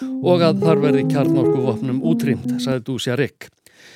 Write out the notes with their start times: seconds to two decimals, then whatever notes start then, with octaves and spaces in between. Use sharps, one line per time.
0.01 C4
0.22 C3
0.42 G3
0.62 G#4
0.83 C4
1.03 D#3
1.24 E4
1.44 G#4
1.64 A3
1.84 C4
2.04 A#3
2.24 C3
2.45 B3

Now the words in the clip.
og að þar verði kjarnorkuvopnum útrýmt, sagði Dúsja Rikk.